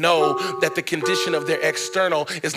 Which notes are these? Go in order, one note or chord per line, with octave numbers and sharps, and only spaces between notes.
F#4 G4 G5 C#6 D#6
F#4 A#4 A5 D6 F#6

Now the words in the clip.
know that the condition of their external is